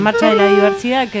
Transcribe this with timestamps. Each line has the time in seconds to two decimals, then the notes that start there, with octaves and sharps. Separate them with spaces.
0.13 A#4
0.22 D#4
0.30 A4
0.39 G4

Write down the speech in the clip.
marcha de la diversidad, que